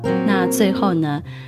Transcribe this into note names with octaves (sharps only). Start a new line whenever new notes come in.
F#3 A#3 C4 A#4